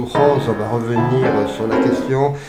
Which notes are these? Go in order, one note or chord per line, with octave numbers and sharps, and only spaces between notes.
G#1 G#3 D#4 D#5 A#5 B5
D2 E4 A5
G#3 C#4 A4 C5 D5 F#5
A3 C4 C#4 E4 F#4 A#4
B3 D#4